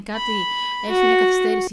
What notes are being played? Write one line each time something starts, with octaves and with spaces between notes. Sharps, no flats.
B5
F#4